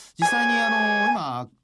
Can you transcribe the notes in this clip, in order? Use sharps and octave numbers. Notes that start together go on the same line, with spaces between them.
G#5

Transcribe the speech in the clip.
実際にあの、今、